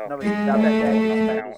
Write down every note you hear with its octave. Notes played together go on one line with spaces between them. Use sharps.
G#3
A3
A3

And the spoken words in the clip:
Yeah, obviously, I bet they're big spenders